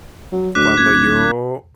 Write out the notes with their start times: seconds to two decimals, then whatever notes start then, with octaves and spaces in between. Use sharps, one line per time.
0.32 F#3
0.55 D2 D6 F#6 B6
0.77 F#1 G#6
0.92 D1